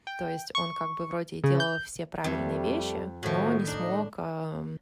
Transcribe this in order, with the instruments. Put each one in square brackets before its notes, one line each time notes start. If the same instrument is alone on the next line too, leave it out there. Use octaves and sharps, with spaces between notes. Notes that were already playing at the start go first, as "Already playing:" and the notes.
[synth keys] G5
C#6
C#3
G6
[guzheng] F2 [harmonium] G3 A3
[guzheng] A2 D#3 [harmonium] F3 A3 F#4
[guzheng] D4 [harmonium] D#4 D#5